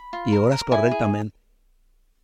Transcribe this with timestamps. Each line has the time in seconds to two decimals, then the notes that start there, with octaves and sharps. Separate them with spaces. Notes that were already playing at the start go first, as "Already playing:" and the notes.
Already playing: B5
0.13 F4
0.32 A#4
0.52 A#4
0.72 E4 G#5
0.91 G#4